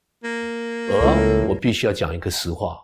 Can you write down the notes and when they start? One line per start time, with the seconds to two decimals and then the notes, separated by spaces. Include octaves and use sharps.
0.24 A#3
1.01 C#2 A2 A4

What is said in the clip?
而我必须要讲一个实话。